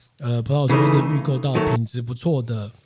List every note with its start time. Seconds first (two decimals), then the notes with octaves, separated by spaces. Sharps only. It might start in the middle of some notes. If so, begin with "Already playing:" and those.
0.69 C#3 E3 A3 D#4
1.55 D#3 F#3 A3